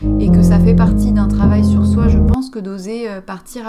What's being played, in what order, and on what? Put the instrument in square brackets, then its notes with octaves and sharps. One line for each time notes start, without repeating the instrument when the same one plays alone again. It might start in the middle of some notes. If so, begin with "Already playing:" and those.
Already playing: [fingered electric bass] G#1 G#2 D#3
F1 F2 F3
G#1 G#2 G#3
F2 C3 G#3 C4
F1 D#2 D#3 G#3